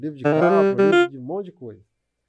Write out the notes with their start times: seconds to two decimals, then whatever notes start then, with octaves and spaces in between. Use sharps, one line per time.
0.25 D3
0.33 D#3
0.41 F3
0.49 G3
0.78 G3
0.92 F4